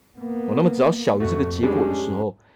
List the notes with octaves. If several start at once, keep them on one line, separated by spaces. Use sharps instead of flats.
A#3 B3
F2 A3 F#4
G3 G#3 C#4 D4